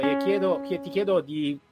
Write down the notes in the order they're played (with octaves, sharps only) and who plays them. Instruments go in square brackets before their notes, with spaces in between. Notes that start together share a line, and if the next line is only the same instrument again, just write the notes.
[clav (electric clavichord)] C#4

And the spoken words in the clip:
e chiedo, ti chiedo di,